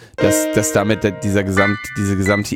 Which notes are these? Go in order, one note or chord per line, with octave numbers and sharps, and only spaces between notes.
D#4 A#4 C5
D6 F#6 A6 B6 C7
B6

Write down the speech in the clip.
dass, dass damit dieser gesamt, diese gesamte